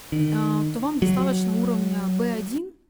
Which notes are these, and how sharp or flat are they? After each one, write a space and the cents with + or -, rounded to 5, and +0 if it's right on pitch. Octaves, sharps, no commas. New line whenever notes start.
D#3 -25
F#3 +5